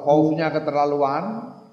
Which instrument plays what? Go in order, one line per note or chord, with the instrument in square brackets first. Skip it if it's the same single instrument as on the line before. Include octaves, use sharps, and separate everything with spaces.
[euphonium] D#3